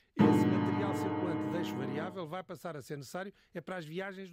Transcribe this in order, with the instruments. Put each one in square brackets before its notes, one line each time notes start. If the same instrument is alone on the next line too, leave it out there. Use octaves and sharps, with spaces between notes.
[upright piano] G#2 B2 D3 D#3 F3 A3